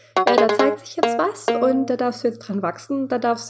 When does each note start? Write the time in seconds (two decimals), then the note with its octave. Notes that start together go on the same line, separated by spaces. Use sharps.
0.17 F#3
0.27 G3
0.38 G#3
0.49 G#3
0.59 G#3
1.03 A#3
1.48 A#3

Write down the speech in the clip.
äh, da zeigt sich jetzt was und da darfst du jetzt dran wachsen, da darfst